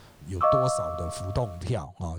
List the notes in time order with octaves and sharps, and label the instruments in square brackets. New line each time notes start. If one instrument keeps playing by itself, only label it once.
[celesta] D#5 F5 C#6 D6 E6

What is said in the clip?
有多少的浮动票啊？